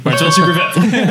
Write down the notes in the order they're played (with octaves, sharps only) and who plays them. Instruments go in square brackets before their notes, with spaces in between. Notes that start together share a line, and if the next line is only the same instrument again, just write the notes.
[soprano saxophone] C#5 [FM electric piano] C#6 [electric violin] G6